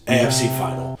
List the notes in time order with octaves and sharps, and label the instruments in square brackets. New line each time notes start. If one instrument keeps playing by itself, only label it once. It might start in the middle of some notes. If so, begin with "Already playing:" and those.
[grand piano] A#2
C3